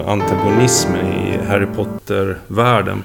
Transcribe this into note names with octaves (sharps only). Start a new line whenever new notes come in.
F2 C3 D#3 G3 A4
A4
G4
F4
F2 C3 D#3 G3 G4
A2 G3
G3